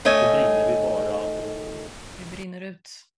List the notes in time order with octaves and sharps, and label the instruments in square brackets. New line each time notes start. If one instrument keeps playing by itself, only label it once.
[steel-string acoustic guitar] D#3 A3 C#5 D#5 G#5